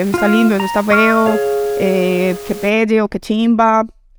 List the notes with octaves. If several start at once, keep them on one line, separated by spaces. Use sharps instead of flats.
F4 F5
A#5
D#5 C#6 F6
G#4 C#5 F5